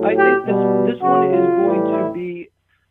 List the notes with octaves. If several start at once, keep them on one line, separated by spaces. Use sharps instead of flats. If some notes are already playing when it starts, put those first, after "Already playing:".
Already playing: A2 F#3
G4
B2 G3
C#3 F#3 F#4
F4
A2 E3 G3
E4